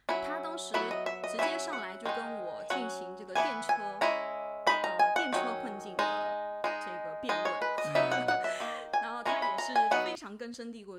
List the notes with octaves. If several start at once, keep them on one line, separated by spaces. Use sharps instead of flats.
F#3 C#4 E4
F#3 B3 E4 E5
D#5
E5
D#5
F#3 C#4 E4 E5
F#5
D#3 G#3 D#4
F#3 C#4 F#5
E3 B3 E4 G#5
G#5
G#3 C#4 E4 A#5
G#3 D#4 B5
A#5
G#5
F#5
D#3 F#3 C#4
G#3 D#4
G#3 D#4
G#3 D#4 D#5
C#5
B4
D#5
F#3 B3 D#4 E5
F#5
F#5
E5
D#3 A#3
G#5
E3 G#3 C#4 E4 A#5
B5
A#5
G#5
F#3 B3 D#4 F#5